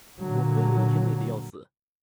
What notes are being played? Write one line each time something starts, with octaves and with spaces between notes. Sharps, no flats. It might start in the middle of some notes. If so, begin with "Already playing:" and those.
A#2 D3 F#3